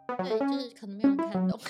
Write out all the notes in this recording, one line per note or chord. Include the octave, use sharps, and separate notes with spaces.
B3
F#3
A3
C#4
C#4
E4
F#3